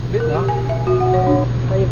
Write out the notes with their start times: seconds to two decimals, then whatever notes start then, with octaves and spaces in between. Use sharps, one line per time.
0.20 A#4
0.35 G4
0.48 G#5
0.69 E5
0.87 F#4
1.00 F#5
1.14 C#5
1.27 D4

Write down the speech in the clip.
نعم طيب